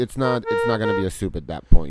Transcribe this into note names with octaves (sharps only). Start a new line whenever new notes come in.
A#4
A#4
A#4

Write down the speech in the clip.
It's not. It's not gonna be a soup at that point.